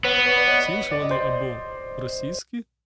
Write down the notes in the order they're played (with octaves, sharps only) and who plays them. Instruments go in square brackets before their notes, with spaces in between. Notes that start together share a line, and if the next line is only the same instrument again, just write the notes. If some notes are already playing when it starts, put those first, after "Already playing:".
[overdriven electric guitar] B3 [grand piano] B4 C#5
[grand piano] B4 C#5
D5
C#5 D#5
D5
D#5
C5 D5